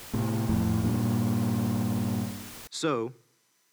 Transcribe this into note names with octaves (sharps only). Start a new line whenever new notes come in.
A2 C3
F2 A2
G2 A#2